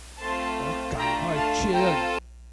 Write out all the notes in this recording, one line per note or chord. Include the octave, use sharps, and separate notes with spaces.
A3 C4 F4 A4 A5 C6
A3 D4 F4 A4 G5 A#5
F5 A5
C4 F4 A4 G5 A#5